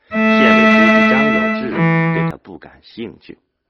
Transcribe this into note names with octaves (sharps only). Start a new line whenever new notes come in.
A3 E5
E3